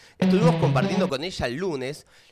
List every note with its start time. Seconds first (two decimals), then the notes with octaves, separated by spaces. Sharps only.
0.22 F#3
0.42 E3
0.62 C#3
0.82 G3
0.92 F#3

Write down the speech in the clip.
Estuvimos compartiendo con ella el lunes